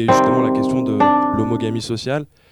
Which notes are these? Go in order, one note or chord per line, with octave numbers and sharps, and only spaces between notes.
C3 D#3 G3 C4
D4